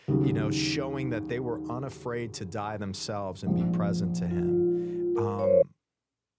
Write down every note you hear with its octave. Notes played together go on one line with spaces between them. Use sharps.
D#2 C#3 F#3 D#4
A#1 G#2 F3
F4
A#4
C#5
C5